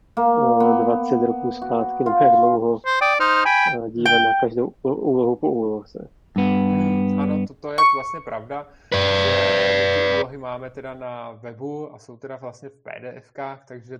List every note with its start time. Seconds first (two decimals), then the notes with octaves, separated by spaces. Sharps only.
0.17 A#3
0.60 B3
1.62 F#4
2.06 F4
2.85 C5
3.01 D5 G5 D#6
3.20 D#4 C5 F6
3.45 G5 G#5 B5
4.05 G5
6.36 G2 B3
7.78 C#6
8.92 B4 D5